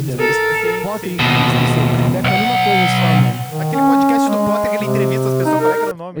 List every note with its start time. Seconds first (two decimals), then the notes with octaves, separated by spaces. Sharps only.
0.18 A4 A#4
1.19 D#2 B2
2.24 B1 F#5
3.49 D#3
3.74 C#4
4.28 G#3
4.82 C3
5.46 D#4
5.61 A#4